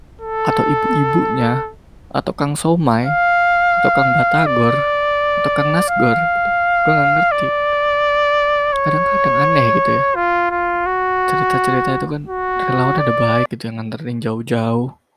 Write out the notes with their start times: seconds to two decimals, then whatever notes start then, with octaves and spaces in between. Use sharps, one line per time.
0.22 A4
3.06 F5
4.46 D5
5.89 F5
7.32 D5
8.73 C#5
10.15 F4
10.51 F4
10.86 F#4
12.28 F#4
12.99 D5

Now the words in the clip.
atau ibu-ibunya atau Kang Somai atau Kang Batagor atau Kang Nasgor gitu. Gue nggak ngerti. Kadang-kadang aneh gitu ya. Cerita-cerita itu kan relawan ada baik gitu yang nganterin jauh-jauh.